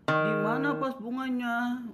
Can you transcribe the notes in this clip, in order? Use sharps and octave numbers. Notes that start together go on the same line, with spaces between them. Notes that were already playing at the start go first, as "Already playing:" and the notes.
D#3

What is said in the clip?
di mana pas bunganya?